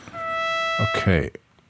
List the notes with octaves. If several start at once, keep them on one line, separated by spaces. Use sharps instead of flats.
E5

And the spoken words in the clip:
Okay.